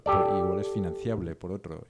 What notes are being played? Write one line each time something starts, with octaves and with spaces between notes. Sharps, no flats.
G4 A4 D5